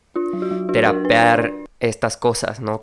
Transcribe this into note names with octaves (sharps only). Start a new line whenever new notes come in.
D4 F4
F#3
F#4
F#3
D4 F#4
D4 A#4
D4 B4
D4 D5
D4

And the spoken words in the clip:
terapear estas cosas, ¿no?